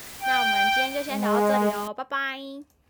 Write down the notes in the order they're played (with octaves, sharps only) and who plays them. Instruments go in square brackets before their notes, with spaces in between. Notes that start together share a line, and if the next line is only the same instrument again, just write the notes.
[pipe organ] G5
G#3